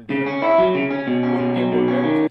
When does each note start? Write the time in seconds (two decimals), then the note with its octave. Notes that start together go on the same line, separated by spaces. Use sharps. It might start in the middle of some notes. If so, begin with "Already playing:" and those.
0.10 C#3
0.26 C#4
0.42 E4
0.58 F#3
0.75 C#3
0.91 C#4
1.07 B2
1.23 C#4
1.39 B2
1.56 F#3
1.72 B2
1.88 C#4
2.04 D#3